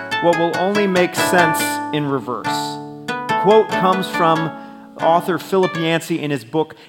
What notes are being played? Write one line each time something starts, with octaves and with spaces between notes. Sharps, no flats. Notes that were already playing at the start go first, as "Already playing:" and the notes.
Already playing: A2 F#3 C#4 E4 F#4 F#5
A4 A5
G#4 G#5
F#4 F#5
E4 E5
F#4 F#5
A2 G#3 B3 D4 E4 E5
D4 D5
D4 D5
D3 A3 D4
B3 B4
A3 A4
G#4
F#3 A3 B3 D4 A4
B3 B4
D4 D5
C#4 C#5
D3 G#3 B3 D4
D5
C#5